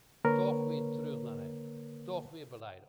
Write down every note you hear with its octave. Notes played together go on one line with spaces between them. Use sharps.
D3 A#3 A#4 B4 C#5